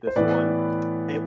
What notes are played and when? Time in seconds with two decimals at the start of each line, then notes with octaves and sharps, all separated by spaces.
0.07 C5
0.16 A2 E3 B3 B4 D5